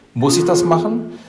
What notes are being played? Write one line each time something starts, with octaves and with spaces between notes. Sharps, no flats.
B3
F4
A4
G#4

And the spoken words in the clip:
Muss ich das machen?